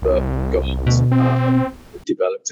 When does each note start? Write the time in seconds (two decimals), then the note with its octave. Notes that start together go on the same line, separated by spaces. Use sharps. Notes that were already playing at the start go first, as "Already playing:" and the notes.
0.02 C2
0.87 D2 B2
1.12 C4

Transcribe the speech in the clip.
that had got um, developed